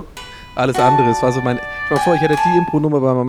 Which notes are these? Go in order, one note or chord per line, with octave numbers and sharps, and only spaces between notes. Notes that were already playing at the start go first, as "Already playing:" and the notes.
B4
F#4 D5 A5
G5 G#5
A5 D6